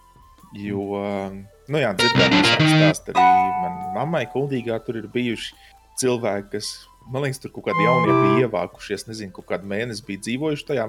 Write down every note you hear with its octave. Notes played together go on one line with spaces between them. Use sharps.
A#4 A#5
C2 A#4
F#3 D4
F4 A#4
D#3
F#5 A5 B5 D#6
E3 C6
C3 E4 D6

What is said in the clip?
Jo, nu jā, dzirdēt visādi stāsti arī manai mammai, kuldīgā tur ir bijuši cilvēki, kas, man liekas, tur kaut kādi jaunie bija ievākušies, nezinu, kaut kādu mēnesi bija dzīvojuši tajā